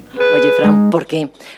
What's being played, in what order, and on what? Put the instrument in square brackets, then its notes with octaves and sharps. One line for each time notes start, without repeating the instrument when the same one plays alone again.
[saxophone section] G#4 B4
[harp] G#3 D#4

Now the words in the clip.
Oye, Fran, porque